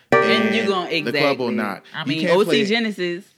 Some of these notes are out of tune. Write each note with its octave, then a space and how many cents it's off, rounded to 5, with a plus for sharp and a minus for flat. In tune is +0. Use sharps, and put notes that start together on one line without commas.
G4 +0 A#4 -10 D5 +0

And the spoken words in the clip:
And, and, you're gonna exactly. the club will not. I mean, OT Genesis.